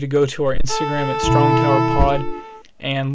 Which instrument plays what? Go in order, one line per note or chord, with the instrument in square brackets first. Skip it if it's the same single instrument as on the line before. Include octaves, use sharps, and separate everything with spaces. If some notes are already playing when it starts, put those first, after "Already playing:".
[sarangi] A4
[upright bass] B2 D#3 [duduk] E4
[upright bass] D4 F4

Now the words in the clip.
to go to our Instagram at Strong Tower Pod and